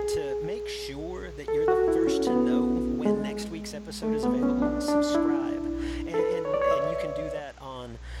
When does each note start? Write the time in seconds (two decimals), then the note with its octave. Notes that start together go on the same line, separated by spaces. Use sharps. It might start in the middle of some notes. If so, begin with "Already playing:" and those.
Already playing: G#4
1.48 A4
1.68 F#4
1.88 E4
2.07 C#4
2.27 B3
3.05 G#3
4.03 A3
4.23 B3
4.42 C#4
4.62 D4
4.88 D4
5.15 E4
6.14 A4
6.19 B4
6.45 C#5
6.54 D5
6.61 C#5
6.71 E5